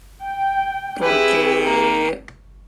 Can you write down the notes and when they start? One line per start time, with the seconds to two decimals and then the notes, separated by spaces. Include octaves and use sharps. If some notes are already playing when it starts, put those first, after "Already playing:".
0.23 G5
1.03 C4 E4 G4 G#4 B4
1.64 A#3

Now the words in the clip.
Porque